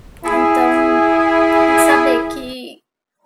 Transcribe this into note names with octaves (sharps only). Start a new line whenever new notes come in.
E4 G#4